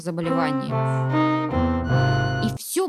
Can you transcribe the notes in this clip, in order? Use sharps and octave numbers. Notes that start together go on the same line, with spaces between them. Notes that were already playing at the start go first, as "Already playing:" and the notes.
C4
C3 A3
D#4 A#4
E2 C4
G#1 C3 F4 F#6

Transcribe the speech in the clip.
заболевании. И все